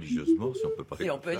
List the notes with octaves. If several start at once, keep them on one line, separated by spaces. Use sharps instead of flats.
B3
E4
G4
G4
A4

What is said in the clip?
religieusement, si on peut parler Et on peut ça.